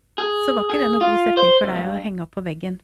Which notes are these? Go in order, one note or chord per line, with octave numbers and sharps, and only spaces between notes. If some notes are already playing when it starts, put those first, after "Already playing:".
G#4
G#4
F4
C5
C2
G2